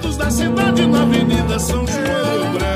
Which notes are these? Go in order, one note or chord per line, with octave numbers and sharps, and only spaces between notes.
F2 C3 E3 A#3